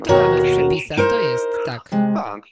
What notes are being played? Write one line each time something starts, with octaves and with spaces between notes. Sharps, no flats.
D#2 B2 F#4 A#4 C#5 A#5
D#4 A#4 C5
C3 G#3